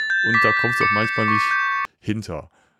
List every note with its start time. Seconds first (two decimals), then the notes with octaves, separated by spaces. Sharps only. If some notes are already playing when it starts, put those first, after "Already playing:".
Already playing: A6
0.10 G6
0.34 D6 B6
0.57 G6
0.81 D6 C#7
1.05 G6
1.28 C#6
1.51 G6